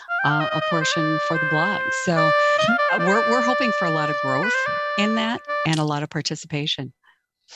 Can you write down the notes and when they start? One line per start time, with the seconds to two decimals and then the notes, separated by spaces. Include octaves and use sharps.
0.09 F5
0.19 G5
0.30 F5
0.40 D#5
0.50 D#5
0.61 D#5
0.71 D5
0.81 C5
0.92 D5
1.34 C5
2.17 D5
2.59 D#5
2.68 F5
2.79 D5
2.89 C5
2.99 D5
3.08 C5
3.15 D5
4.43 B4
4.55 C5
4.66 D5
5.49 D5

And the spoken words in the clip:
uh, a portion for the blog so uh, we're, we're hoping for a lot of growth in that and a lot lot of participation